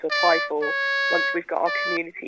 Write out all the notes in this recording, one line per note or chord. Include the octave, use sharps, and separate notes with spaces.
D5
C#5
D5